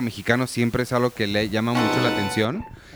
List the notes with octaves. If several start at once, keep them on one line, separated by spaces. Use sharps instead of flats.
C#4 D#4 F4 A4 B4 F#5 A5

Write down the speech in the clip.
mexicano, siempre es algo que le llama mucho la atención.